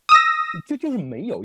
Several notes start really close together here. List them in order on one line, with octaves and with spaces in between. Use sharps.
D#6 E6 A#6